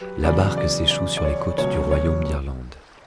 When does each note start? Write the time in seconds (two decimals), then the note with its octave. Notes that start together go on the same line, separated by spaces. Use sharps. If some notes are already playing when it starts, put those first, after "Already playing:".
Already playing: F#3 G4 B4
0.24 E2 C#3 F#3 D5
0.57 D5
0.91 D5
1.17 D5
1.25 C#5
1.58 C#2 B2 F#3 C#5
1.91 C#5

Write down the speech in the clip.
la barque s'échoue sur les côtes du royaume d'Irlande.